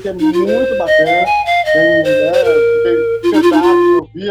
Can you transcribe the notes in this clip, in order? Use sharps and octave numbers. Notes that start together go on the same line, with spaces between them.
D#4
F4
C5
D#5
F5
G#5
F5
D#5
C5
C5
A#4
F4
D#4
F4
D#4
F4